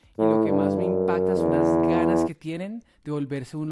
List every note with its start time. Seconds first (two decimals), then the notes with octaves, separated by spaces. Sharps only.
0.18 A2
0.48 G2
0.77 F#2
1.37 E2